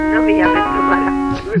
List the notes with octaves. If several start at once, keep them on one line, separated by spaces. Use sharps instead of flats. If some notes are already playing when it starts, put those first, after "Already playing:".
Already playing: D#4
B4
G#4
C#4 F#4